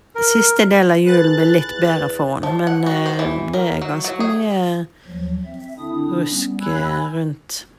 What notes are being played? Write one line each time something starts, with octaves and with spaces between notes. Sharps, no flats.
A#4
G#4 A4 B4 F#6 A6
E2
F3
F#5
F#4
C5
E3
A#4
F#3
F#3
G#4
D#2 F3 F#3
C4 E5
D3 C4 D4 E4 D#6
G3 B3 C#4
G#5 B5 E6 F#6 G#6